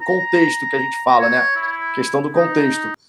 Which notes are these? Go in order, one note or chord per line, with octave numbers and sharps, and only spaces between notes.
A#5
C#5
E4
D#4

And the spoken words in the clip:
contexto que a gente fala, né? Questão do contexto.